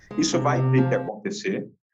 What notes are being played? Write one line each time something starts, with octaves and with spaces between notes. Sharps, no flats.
G#3
C3
C3
F3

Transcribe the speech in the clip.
Isso vai ter que acontecer,